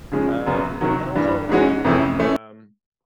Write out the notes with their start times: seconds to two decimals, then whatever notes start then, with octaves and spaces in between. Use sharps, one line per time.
0.12 C#3 F3 G#3 C#4
0.46 F#2 C#3 F#3 B3
0.81 C3 D#3 F#3
1.15 G2 E3 G3
1.49 G#2 E3 G#3 C#4 F#4
1.84 F2 C3 E3 A3 C#4
2.19 E3 A3 C#4